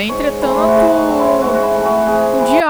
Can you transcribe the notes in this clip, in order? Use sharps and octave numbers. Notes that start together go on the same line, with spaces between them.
G#2 C#5
E3 A3 C5
F#4
A2 G#4
F#4
F#3 C4
E4
G#2 F#4
F#4
E4
E3 A3
F#4
C3 G#4
E3 C4 E4